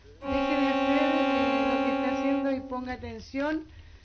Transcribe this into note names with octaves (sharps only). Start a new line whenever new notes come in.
C4 C#4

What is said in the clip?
deje de hacer eh, lo que está haciendo y ponga atención.